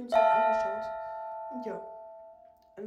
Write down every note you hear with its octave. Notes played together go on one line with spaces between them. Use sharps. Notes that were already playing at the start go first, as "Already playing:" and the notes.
E5 F5 A5